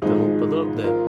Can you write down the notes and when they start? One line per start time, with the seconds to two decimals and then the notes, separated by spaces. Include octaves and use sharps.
0.02 G#1 G#2 F3 D#4 G#4
0.84 F4 A#4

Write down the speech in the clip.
тому подобное.